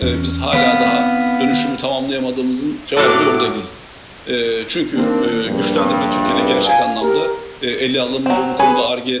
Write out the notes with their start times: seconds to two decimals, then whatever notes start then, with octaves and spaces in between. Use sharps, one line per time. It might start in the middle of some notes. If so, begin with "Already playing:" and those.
0.02 E2 C#4
0.53 D#3 B3 C4 F5 B5 F6
2.97 A2 F#3 A4 D6
4.95 D#3 A#3 C4 D4
5.44 A#1 G2
6.67 F5 G#5
7.01 G4 A#4
8.26 F#3 C4
8.59 G#4 B4 C#5 G#5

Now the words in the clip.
e, biz hala daha dönüşümü tamamlayamadığımızın cevabı da orada gizli. E, çünkü e, güçlendirme Türkiye'de gerçek anlamda e, ele alınmıyor. Bu konuda ARGE